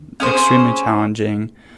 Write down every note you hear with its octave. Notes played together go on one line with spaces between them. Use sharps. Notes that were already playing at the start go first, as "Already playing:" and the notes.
C#4 G#4 C5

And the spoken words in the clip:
extremely challenging.